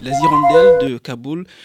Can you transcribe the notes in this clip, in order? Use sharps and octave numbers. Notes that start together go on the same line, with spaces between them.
F5
B5
C6
F5
B4